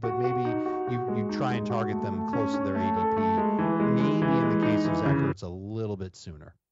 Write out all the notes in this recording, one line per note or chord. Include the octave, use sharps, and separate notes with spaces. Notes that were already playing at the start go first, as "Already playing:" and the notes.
F#4
F#4
D#4
F#4
F#4
G#3
D#4
G#3
F#4
A3
A3
C#4
C#4
A3
A4
A3
G#3
E3
G#3
G#3
E3
G#3
D#4
E3
C#3